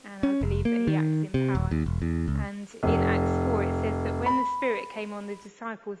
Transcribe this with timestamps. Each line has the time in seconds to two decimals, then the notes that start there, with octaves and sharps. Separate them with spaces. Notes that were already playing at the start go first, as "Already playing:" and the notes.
0.23 C#4
0.41 F1
0.65 A#3
0.87 D#3
1.34 C3
1.55 D#1
1.71 D#2
1.86 E1
2.02 E2
2.28 C#2
2.83 F1
4.26 B5